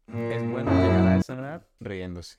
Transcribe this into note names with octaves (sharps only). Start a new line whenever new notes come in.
A#2
F#2 E4